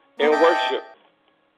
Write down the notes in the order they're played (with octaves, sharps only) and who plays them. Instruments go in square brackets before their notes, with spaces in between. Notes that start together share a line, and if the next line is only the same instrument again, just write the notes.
[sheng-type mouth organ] A#3 B3 A#5
D#5 E5 G5 A5 D6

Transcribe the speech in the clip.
in worship